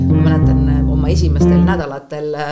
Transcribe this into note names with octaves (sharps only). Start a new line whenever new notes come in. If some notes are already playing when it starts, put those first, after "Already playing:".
Already playing: F2 C3
D#3
C2 C3
D#2
F3